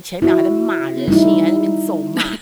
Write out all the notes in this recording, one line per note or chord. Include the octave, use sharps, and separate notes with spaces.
E4 F#4
G3 D#4 E4